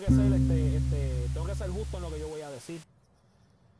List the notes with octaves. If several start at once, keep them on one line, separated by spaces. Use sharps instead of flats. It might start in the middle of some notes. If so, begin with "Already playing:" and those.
C#2 C3 G#3 C4